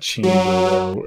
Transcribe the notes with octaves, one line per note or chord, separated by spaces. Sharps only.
F#3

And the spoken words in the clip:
chamber, though,